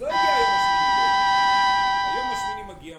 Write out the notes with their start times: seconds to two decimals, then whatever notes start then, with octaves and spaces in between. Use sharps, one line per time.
0.12 G5 B5